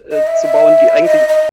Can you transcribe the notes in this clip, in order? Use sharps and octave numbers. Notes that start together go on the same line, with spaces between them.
D#5
E5
E5
D#5
D#5